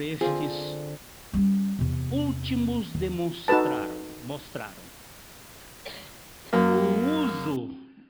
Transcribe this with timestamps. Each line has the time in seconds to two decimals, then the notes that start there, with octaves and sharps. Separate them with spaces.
0.21 D3 C4 F4 G#4
1.33 G3 C#4
1.79 E2 C3
2.95 D#2
3.48 D#4 F#4 A4 B4 A5
6.53 F#2 A#3